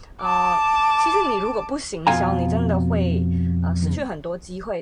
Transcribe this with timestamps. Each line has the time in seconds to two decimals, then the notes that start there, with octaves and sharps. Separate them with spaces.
0.22 A5 D6
2.07 F2 B2 F4 F5 G#5 A#5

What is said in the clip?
呃，其实你如果不行销，你真的会呃失去很多机会。